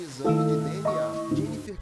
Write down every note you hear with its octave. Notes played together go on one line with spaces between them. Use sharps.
D#3 A3 E4 A4 F5 E6
D#5 C#6
D2 G#2